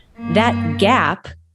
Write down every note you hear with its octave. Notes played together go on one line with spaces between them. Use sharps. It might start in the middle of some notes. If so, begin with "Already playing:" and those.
G2 A#3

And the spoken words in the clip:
that gap